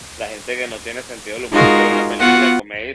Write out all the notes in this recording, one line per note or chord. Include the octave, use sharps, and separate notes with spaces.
G#3 D#4 F4 F#4 G#4 A#4
B3 F4 F#4 F#5